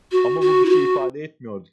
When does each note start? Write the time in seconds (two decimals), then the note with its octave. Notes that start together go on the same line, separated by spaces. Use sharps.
0.12 F#4
0.41 F#4
0.66 E4
0.69 F#4